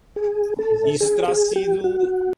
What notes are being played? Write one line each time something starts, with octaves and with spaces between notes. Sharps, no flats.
G#4
A4
G#4
G#4
G4
F#4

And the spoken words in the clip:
Isso terá sido